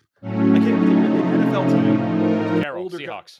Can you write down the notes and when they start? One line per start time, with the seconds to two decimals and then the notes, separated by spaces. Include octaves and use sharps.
0.21 A2 F#3 A3 C#4
0.59 D#4
0.97 C3 F3 A3
1.36 C#4
1.75 A2 F3 A3 D#4
2.13 A#4